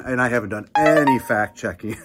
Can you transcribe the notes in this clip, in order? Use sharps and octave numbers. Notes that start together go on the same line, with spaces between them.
G#5
E5
D5
A#5